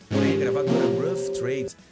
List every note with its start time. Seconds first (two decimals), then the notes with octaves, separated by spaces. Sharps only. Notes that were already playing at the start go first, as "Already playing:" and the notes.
0.11 G#2 F3 G#3 C#4 G4
0.25 G4
0.38 G4
0.53 C#5
0.67 C3 F3 A#3 C5